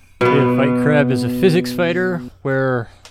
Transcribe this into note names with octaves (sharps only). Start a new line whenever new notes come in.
B2 B3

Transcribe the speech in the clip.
Yeah, Fight Crab is a physics fighter where